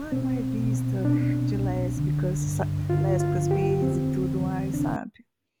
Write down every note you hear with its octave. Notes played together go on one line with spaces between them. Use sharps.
B2 C4
B2
B2 D4
C2
D3
G2
D3 F4
F4
D3
G4
F2 C4
E3
C3 D4